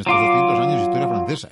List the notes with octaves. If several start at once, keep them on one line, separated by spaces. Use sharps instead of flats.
F#3 F4 D6